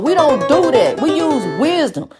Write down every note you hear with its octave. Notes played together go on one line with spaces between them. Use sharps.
E3 D#5
D5
C#4 C5
C#5
C3 C5
C5
E3 A4
A4
E3 G#4
G4
E3 G#4
A4
C3
E3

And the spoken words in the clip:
We don't do that. We use wisdom.